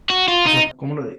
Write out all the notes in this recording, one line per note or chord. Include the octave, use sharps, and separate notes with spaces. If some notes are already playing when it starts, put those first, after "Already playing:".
F#4
F4
D#4